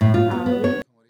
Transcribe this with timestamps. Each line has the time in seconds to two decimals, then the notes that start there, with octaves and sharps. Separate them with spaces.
0.01 A2
0.14 F4
0.31 B3
0.46 B3
0.64 C#5